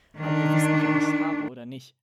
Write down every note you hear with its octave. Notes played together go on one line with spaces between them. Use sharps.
D#3 D4